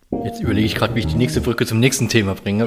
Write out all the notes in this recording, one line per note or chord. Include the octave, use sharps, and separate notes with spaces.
A#3
F2
G#2
A#2
A2
D#2
D#3
D2